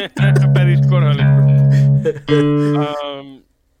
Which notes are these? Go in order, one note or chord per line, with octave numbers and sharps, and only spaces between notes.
C#2
C#2
D3